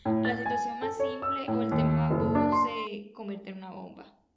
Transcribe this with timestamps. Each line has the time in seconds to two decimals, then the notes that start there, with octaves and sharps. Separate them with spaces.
0.05 A2
0.25 A6
0.46 G#5
0.82 A4
0.99 C#5
1.22 E6
1.48 A2
1.71 D#2
2.11 F#1
2.35 D4
2.52 C6